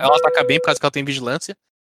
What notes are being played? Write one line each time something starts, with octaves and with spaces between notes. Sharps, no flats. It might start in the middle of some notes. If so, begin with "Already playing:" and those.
B4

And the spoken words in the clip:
Ela ataca bem por causa que ela tem vigilância.